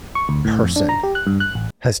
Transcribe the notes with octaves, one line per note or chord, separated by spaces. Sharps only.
C#6
D2
A2
F2
D4
A#5
G4
F#6
G2
F#6
A1